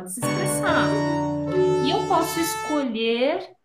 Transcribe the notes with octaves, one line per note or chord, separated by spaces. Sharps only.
C#2 D3 G3 B3 D4 F#4 C#6
F2 D3 E4 F#4 D#5 A#5
D#3 F#4 A4
A4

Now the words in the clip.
de se expressar. E eu posso escolher